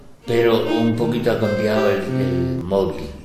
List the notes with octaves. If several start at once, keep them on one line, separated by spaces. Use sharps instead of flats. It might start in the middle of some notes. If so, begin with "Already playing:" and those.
A#3
D#4
D#3
C5
G4
C3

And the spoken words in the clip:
pero un poquito ha cambiado el, móvil.